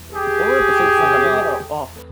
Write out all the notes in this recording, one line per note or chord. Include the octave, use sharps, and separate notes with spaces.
G4 G#4